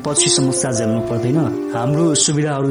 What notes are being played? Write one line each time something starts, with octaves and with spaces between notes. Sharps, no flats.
F4
C5
C5
E5
F4
F4
D4
G4
D5
G4